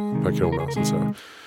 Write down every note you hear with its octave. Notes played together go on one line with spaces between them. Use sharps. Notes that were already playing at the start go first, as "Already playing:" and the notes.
Already playing: G#3 G#4
C3 D#3
C#2 G#4
A#4
G#4
A#4
C3 D#3 G#3 G#4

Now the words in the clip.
per krona. så att säga.